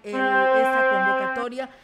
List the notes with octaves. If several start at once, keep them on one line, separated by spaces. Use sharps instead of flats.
C4